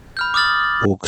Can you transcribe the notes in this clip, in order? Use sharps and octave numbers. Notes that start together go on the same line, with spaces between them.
B5 F6 G6
D6 D#6 F6 A6 F#7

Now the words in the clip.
Og